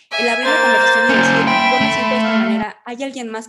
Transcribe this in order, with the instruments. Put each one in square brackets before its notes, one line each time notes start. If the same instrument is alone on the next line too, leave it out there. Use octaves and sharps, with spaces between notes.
[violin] E5 G#5
[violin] A#3 A6 [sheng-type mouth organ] C5
[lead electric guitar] A#3 C#4
[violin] E5 [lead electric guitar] G5 [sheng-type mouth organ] B5 C6
[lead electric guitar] A3
[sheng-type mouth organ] F5